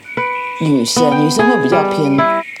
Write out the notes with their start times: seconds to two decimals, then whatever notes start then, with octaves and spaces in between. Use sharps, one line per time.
0.17 B4
0.96 B3
1.12 G5
1.39 G#4
1.72 G3
2.18 E4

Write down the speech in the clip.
女生，女生会比较偏